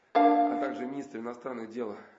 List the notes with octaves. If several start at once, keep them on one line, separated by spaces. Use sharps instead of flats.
A#3 D4 F5